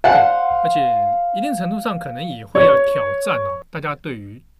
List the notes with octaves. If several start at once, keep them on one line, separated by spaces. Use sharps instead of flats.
C5 F5 F#5
C#5